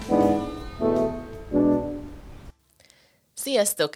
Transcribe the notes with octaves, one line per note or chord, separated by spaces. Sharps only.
G#2 E3 G#3 B3 D4
E2 B2 A3
B2 G#3 D4